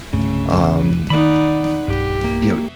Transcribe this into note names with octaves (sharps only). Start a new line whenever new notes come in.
C2 G2 C#3 A3
D#3 A#3 D#4 D5 F#5 B5
B1 G2 G4
A#3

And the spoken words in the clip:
um, you know,